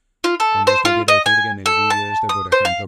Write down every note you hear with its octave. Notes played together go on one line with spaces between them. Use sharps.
F4
A4
C5
F4
D#5
G#5
A4
A5
D#6
C5
F5